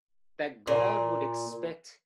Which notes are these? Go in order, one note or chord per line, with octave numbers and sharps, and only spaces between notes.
A#2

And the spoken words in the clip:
that God would expect